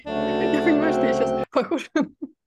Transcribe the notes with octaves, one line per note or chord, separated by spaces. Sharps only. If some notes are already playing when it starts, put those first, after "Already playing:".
D2 C#3 F#3 A3 D4
C4
C4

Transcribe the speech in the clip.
Я понимаю, что я сейчас похожа